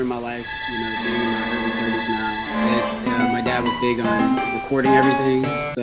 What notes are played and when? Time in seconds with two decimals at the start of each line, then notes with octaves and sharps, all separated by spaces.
0.34 A5 G#6 B6
0.96 A#2 A3
2.46 D3 G#3 A3 C5 D5
3.06 B3
3.20 F#5
3.46 E2
3.66 B5
4.04 G#3
4.19 C4
4.37 G4
4.85 G#3
5.03 C#4
5.44 D3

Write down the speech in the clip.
in my life, you know, being in my early 30s now, it, uh, my dad was big on recording everything. So